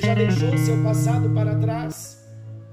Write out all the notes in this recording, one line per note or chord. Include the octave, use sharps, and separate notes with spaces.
A#2 G#3
G#3
F#3
D3
D#3
B2 D#3
C3
A2
A#2
A#2